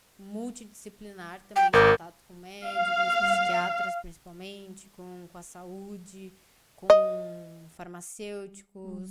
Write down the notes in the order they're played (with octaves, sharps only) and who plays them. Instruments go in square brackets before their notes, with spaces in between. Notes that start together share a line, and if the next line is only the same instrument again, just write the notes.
[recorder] G5
[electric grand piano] G#1 D6 G6 [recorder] A#4
[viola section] F5
[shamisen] D#5